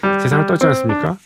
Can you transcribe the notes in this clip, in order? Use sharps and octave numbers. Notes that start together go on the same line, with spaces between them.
G3
G3
C4
D4